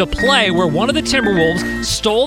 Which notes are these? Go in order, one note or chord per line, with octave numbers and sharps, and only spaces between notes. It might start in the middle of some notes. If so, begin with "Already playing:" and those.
Already playing: D4
G3 A#6
A#2
A#2
A#2
G6
D4 A6
A#6
A#2
A#6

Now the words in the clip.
a play where one of the Timberwolves stole